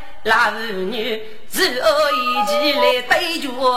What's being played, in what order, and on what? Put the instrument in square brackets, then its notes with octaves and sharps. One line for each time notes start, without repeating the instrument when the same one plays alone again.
[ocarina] D#6
G#5
D5
B5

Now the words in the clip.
那妇女是恶意起来对决，